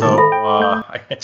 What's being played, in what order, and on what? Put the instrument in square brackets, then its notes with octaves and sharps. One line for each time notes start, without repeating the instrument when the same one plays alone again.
[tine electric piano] D#3 A5
[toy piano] A4 E5 B5
[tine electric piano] G5
A3 G6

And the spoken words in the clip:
So uh, I,